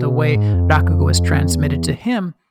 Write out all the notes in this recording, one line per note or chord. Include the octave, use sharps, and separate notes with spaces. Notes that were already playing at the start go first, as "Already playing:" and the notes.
Already playing: B2
G#2
F2
E2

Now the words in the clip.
the way Rakugo was transmitted to him,